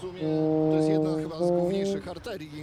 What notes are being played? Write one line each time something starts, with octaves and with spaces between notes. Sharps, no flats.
D#3
F3
G3